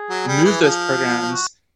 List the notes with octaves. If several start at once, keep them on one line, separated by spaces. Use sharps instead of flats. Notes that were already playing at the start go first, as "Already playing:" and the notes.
Already playing: G#4
F#3
G3
E3
F3
F#4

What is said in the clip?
move those programs